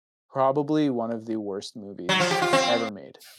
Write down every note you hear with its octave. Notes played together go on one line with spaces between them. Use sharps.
F#3
F3
G4
F4
C4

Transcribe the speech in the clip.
probably one of the worst movies ever made.